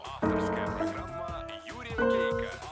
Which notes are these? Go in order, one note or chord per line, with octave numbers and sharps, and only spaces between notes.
F#1 A3 D#4
E4
A#3 C5 F#6